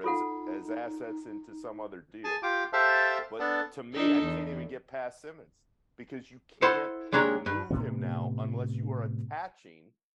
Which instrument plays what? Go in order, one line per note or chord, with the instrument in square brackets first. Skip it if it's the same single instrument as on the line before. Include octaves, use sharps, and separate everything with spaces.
[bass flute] D#4 [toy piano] F4 A4 F#5
[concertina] G#4 G#5 A5
F4 G4 D6
G4 A4 C5 E5 F5 A5
B3 D4 A4
[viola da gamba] D4 D#4 A4
E2
[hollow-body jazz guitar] E4 A4 C5 F#5 C6
D#2 G#3 D4 C#5 A#5
G2
[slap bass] A2 C3 B3